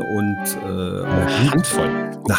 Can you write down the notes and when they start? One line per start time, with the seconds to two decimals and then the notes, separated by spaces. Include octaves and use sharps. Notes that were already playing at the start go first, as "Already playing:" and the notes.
Already playing: G5
0.37 G3 C#4 G4
1.03 C#3 G3 C#4 E4 F#5
1.20 G5
1.25 F#5
1.49 D5
1.70 D3 G3 A#3 E4 G4